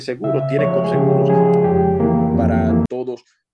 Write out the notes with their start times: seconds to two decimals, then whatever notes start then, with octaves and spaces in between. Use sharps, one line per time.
0.24 C#3 E5
0.58 F3 G#3 C#5
0.84 G#4
0.94 C#3 G4
1.29 F3 G#3 G#4
1.64 F2 G4
1.99 E3 A#3 E4
2.34 F2
2.69 E3 A#3 E4